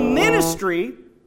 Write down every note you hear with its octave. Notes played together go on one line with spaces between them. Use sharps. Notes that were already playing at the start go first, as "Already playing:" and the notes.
Already playing: F2 D3
E3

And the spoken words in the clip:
ministry